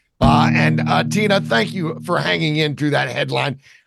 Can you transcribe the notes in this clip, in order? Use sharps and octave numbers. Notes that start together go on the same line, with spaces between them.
A#2 D#3